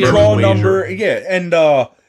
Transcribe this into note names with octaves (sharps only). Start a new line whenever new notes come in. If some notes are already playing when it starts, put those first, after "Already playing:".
A#2
E3
F#2
G#2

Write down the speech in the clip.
We draw a number. Yeah, and uh,